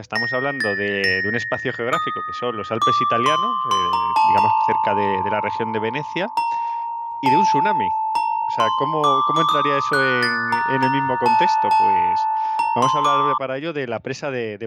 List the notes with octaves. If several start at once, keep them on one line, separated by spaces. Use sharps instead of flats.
A#6
A6
A#6
D#6
D6
C6
C6
A#5
A5
A#5
A#5
A5
A#5
C6
D6
D6
D#6
F#6
A6
A#5
A#5
A5
A5
A#5
C6
D6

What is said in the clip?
Estamos hablando de, un espacio geográfico que son los Alpes italianos, eh, digamos cerca de, la región de Venecia, y de un tsunami. O sea, ¿cómo, entraría eso en, el mismo contexto? Pues vamos a hablar para ello de la presa de, de.